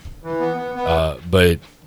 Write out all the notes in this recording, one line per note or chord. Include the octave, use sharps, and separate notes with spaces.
E3
B3
B3
B3